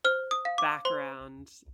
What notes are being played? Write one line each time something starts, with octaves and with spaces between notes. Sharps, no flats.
C5 F6
D#6
F5
D6
C5 C6